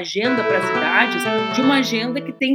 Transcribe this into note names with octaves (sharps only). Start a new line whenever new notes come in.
B3 E4
A3
G3
F#3
B3 G4
A3 A4
G3
F#3
E3